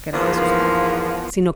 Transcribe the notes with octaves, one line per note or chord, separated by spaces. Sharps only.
E2 G#2 F3 A#3 B3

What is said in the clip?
quererte asustar, sino